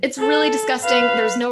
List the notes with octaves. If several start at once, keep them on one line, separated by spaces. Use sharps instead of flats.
A4
B4 F5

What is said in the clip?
It's really disgusting. There's no